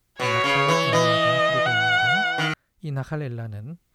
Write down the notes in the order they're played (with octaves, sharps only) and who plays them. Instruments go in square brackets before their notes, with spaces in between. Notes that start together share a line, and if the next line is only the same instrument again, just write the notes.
[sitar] B2 [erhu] C#5
[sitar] C#3
E3
[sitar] E3 [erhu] D#5
[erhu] F#5
[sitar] D#3